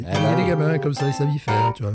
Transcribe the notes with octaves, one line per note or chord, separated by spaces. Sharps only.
C#3 G4
C4 A5
G3 A#3 A#4 F#5